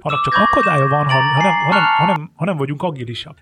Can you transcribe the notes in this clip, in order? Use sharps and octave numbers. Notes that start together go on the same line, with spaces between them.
D6 E6 E7
B5 C#6 D6 G6 G#6 A#6
G6 E7
A#5 A6 D7 F#7
G#5 C7
A5 C#6 F6 F#6 C#7 F7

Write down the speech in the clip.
Annak csak akadálya van, ha nem, ha nem, ha nem, ha nem vagyunk agilisak.